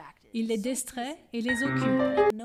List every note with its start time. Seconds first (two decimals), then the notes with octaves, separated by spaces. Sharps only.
1.49 A#6
1.65 C3
1.81 C4
1.99 D5
2.17 G#4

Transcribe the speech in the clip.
il les distrait et les occupe